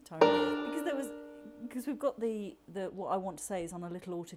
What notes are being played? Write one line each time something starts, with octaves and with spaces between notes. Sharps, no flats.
D4 A#4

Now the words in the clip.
Tyrone? Yeah. Because there was because we've got the, the what I want to say is on a little auto